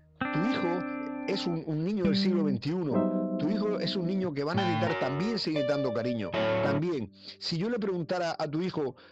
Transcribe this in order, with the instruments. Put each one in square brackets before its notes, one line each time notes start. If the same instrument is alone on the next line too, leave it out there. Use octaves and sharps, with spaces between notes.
[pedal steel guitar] C4 D4
[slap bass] G3
[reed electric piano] F#3 G3 B3 D#4 C5 E5
[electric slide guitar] A2 G5
F#4 A#4
D5
A2 F#3 A3 C#5 E5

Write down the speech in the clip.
tu hijo es un, niño del siglo XXI. Tu hijo es un niño que va a necesitar también seguir dando cariño. También, si yo le preguntara a tu hijo,